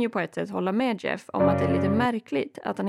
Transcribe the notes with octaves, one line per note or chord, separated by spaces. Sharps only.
F#2 C#3 D5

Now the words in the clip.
ju på ett sätt hålla med Jeff om att det är lite märkligt att han